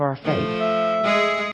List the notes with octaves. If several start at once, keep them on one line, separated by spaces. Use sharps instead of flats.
F3 A3
E5
G#3 G#4